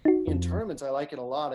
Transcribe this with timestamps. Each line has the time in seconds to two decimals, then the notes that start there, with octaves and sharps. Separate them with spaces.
0.05 D#4 F#4
0.27 F2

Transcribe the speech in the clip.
in tournaments, I like it a lot.